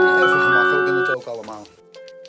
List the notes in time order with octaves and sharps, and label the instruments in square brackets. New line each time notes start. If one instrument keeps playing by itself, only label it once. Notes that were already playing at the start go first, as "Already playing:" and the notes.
Already playing: [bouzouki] F#3 C#4 F#4 [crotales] F#6
[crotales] E6
D6
F#6
G6